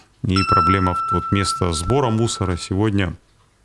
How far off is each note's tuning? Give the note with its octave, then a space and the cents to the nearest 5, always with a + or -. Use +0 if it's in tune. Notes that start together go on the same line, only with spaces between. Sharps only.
E6 +25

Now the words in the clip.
И проблема вот места сбора мусора сегодня